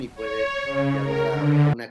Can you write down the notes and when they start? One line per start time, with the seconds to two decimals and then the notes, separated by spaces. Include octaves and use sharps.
0.15 C#5
0.64 C#3
0.99 A#4
1.30 D3